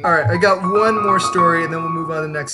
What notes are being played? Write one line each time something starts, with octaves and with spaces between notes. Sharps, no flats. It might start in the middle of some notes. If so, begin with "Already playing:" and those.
G#5
B5
C#6
D#6
C#6
D#6
C#6
D#6
C#6